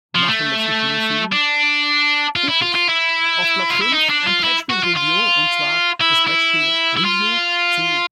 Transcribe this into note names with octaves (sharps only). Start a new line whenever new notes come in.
F3
A3
D4
F4
E4
F4
F4
E4
F4
E4
D#4
D4
F4
E4
F#4
F4
F4
E4
E4
E4
F4